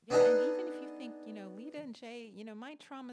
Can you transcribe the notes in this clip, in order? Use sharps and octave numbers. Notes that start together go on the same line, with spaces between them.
B3 D4 D#4 G#4 A4 B4